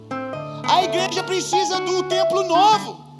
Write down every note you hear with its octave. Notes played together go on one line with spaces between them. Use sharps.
C4
D#5
B3
A3
B3
A#4
G#5
F#4
E5
D#4
G3